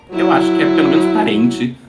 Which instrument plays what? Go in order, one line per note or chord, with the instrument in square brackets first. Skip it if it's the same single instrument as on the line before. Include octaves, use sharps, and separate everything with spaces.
[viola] F#3 E4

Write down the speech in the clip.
eu acho que é pelo menos parente